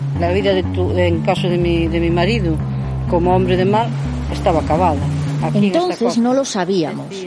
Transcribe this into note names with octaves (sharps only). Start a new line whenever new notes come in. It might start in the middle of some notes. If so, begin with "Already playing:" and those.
Already playing: C#3
F2 C#4
D4
F2 C#4
D4
F#2 C#4
F#2
D3 A3
D3 G3
G#3
C#2 G3
F#3
C#2 G3
C#3 G#3
C#2
C2
C2
C2 A#3
B3
B2
B3
C#3 A#3
C#3
C#2 B3
C#2 D4
F2 C#4
B3
F2 C4
C4
D3 C#4
D3 C#4
A#3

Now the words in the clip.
la vida de tu, en caso de mi, de mi marido, como hombre de mar, estaba acabada. Entonces no lo sabíamos,